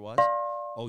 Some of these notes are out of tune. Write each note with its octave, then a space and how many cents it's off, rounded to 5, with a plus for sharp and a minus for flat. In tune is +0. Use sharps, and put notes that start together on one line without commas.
D5 +0 F5 +0 C6 +40